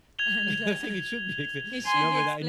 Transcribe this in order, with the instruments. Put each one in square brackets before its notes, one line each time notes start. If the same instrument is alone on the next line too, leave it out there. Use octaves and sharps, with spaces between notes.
[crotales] G#6 F7 G7
[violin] G#5 C6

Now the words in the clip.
and I uh, think it should be explained. it should no, be but explained,